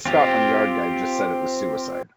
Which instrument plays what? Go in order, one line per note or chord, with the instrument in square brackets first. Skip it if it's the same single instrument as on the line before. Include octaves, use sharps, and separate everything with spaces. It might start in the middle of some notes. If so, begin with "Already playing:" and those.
[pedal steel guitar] C4 F4 G4